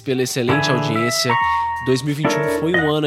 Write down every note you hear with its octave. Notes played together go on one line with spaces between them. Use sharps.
D3 E3 G#4 E5 G#5
E5
A#5 C#6
D4 E4 A4 A#4 C#5
D#5 F#5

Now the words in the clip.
pela excelente audiência. 2021 foi um ano